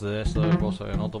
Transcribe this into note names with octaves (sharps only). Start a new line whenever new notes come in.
F3
D#3
E3
F3
F#3
F3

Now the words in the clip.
de esta cosa en otra